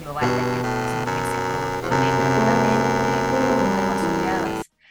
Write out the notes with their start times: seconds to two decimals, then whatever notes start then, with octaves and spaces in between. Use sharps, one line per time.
0.21 G2 B2
0.64 A2
1.06 F#2
1.82 E2
1.91 F#2 C3
2.18 C3
2.37 A3
2.47 B3
2.75 A3
3.31 C4
3.41 B3
3.50 A3
3.60 G3
4.02 E3
4.45 A2